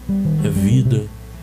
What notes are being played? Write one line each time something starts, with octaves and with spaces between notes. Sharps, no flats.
G3
D#3
G3
G3
C3
C3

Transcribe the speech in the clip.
É vida,